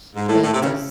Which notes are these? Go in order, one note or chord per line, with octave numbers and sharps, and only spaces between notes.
G#2
A2
A2
C3
C#3